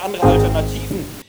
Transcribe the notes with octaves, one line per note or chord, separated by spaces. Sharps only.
G#1 G#2 C4 G#4 G5